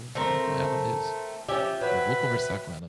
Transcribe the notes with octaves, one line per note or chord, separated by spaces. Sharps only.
A3 C4 A#4
F3 C#4 G4 E5 G5
F#3 B4